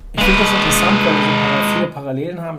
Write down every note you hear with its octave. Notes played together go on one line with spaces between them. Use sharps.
G#3 B4